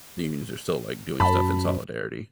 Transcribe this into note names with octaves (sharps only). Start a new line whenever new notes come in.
F#2 A5 B5